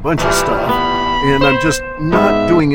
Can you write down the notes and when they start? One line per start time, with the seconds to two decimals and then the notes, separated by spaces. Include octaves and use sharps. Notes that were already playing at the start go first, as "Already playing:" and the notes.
0.18 A2 E3 G3
0.69 B3 B5
1.41 C5
2.12 G#2 B3 E5